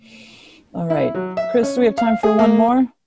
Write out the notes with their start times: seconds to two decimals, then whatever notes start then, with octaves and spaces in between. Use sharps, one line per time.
0.90 E4
1.15 F#3
1.37 E5
1.63 C#4
1.98 F5
2.23 G#4
2.39 A#3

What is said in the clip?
All right. Chris, do we have time for one more?